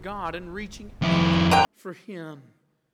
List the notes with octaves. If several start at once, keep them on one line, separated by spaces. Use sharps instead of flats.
F2 E4
D3 F#3 G5 A#5